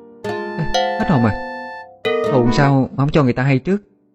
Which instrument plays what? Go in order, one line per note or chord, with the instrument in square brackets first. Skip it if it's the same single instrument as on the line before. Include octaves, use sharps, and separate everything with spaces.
[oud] G#3 F4 [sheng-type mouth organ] A5
[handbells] C5 F5 F#5
[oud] B3
[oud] B3 [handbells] A4 A#4 [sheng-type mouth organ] D#5
[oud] A3 D#4
[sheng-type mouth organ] B3 F#4